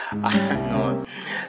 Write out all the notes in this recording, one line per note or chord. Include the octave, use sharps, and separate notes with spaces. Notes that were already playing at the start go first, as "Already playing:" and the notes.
G#2
G3 C#4
C2
C3 G3 A#3 C#4